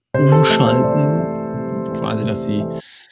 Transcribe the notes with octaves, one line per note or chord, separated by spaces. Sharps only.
C3 C5
A4
E3 A3
C5
C3 D5
E3 A3
C3
E3 A3
C3
E3 A3